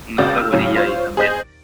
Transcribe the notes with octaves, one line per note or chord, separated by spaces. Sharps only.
C#2 C#3 F#4 D5 G6
E6 F6
A2 C#3 F#3 C#4
F4 C5 C#5
G#4 C5 D#5 G6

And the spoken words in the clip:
Una otra güerilla ahí también, güey.